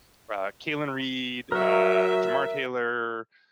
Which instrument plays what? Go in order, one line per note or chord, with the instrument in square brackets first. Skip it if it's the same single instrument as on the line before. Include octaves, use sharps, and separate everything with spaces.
[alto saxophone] F#3 [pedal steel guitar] A#4 C#6 [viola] E5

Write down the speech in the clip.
Uh, Kalen Reed, uh, Jamar Taylor,